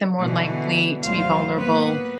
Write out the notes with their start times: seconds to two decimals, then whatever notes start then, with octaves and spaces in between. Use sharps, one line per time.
0.18 B2 D3 E3
1.02 D2 G#2 F#3 F4 C5 F5
1.57 A#3 B3 B4